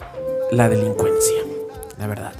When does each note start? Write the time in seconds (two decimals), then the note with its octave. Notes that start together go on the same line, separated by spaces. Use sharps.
0.14 D#2 D#3 C5
0.54 D2 C#3 E3 B4
0.94 G#2 E3 A4
1.34 G2 D3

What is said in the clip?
la delincuencia, la verdad.